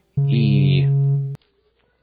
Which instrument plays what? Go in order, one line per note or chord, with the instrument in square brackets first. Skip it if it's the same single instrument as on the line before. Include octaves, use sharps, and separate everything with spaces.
[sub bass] C#3